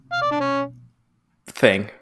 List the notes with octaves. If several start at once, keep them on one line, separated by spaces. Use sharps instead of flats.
F5
D5
D4
C#4